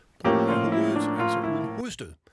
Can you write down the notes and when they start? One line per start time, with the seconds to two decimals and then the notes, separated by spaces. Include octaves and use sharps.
0.24 A2 F3 A#3 C#4 G4
0.48 F4
0.72 E4
0.96 D4
1.20 F4
1.43 E4